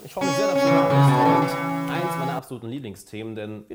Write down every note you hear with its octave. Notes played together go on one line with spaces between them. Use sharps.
C#4
C#4
E3
C#3
B2
E3
E3
E3